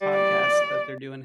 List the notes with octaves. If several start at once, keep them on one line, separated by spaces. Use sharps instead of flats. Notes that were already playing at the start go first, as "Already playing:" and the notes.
Already playing: G3
D5